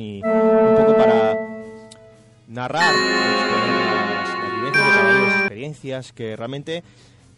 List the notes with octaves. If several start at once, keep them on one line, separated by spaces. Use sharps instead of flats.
F#3 A3 A#3 E5
F#3 G#3 C4 F4 F#4 C#6 A6 A#6
G3 G#3 G6 D7